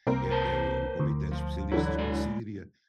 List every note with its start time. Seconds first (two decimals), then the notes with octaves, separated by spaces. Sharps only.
0.07 C2 A#3 C4 A#4
0.31 B4 C5 A5
0.99 D2
1.32 F3
1.72 D3 E3 F#3 E4
1.98 G#3 D5